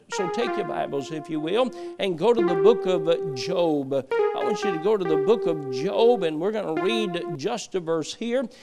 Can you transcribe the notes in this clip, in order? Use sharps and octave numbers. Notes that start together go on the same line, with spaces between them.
A#4
G#4
G4
F4
F4
G4
A#4
G#4
G#4
G4
G4
F4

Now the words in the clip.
So take your Bibles, if you will, and go to the book of Job. I want you to go to the book of Job, and we're going to read just a verse here